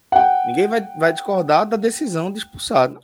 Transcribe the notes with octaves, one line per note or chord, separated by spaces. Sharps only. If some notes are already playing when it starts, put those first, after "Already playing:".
F#5 G5